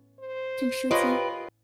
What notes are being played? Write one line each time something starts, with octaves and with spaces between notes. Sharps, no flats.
C5
F4 G4 A#4 B4 C#5 D#5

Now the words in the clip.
正说间，